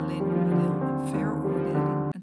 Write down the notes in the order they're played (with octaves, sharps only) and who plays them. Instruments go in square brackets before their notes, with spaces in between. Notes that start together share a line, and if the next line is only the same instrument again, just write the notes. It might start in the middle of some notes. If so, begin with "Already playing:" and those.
Already playing: [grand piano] D#2 C4
[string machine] F3 [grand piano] G3
[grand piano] D3
C4
D#2
[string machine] F3 [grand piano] G3
[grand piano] D3